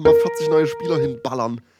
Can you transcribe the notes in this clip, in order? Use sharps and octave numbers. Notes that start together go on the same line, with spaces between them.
A#4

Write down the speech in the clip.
mal 40 neue Spieler hinballern?